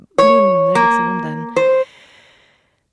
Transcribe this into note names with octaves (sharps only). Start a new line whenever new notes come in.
C#5
A#3
C5